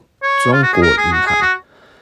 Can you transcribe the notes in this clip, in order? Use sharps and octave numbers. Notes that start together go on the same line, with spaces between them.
C#5
F4
F#4
G#4
A#4
G#4
F#4
G#4
F#4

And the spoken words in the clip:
中国银行